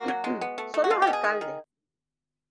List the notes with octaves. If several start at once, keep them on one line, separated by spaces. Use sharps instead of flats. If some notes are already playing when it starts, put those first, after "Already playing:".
Already playing: A#3 F#4
F#3
G#3
B3
A3
A3
F#4
B2 F4
G4
B2
G#4
D#3
D#3